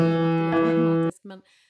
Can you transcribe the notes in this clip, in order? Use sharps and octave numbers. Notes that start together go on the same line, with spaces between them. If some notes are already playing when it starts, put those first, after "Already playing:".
Already playing: E3
E3